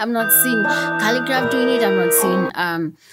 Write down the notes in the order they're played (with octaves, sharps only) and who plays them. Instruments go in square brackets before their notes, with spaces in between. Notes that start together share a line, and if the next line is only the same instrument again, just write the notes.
[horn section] E3 [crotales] D#6 G6
[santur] D4 D5 E5
[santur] G3 E5 E6 [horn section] E4 A#4
[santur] C4 G#5 C#6